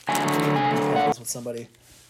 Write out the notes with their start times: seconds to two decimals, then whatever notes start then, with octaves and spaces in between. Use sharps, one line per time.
0.09 D3 F#3 A3 G#5
0.56 G#5
0.96 F#5